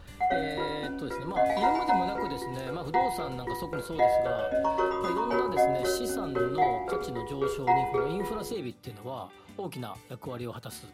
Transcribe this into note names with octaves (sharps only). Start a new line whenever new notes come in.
F#5
C#4 C#5 F5
F4 B4
C#4
F4 B4
C#4 D#5 F#5
F5 G#5
B5
F4 B4 F#5 A#5
G#5 B5
C#4 F#5 A#5
F4 B4
F4
B4
F4 F#5 A#5
B4
F4
B4
F4 D#5 F#5
D#5
B4 C#5
C#5
C#4 D#5
A#5 C#6
F#4 A#4 C#5 A#5 C#6
B5 D#6
C#4 B5 D#6
A#5 C#6
F#4 A#4 C#5 G#5 B5
C#4 D#5 F#5
F#4 A#4 C#5
C#4
F#4 A#4 C#5
F#5
F4 F5 G#5
G#4 B4
F4
G#4 B4
F4 F#5 A#5
G#4 B4
F4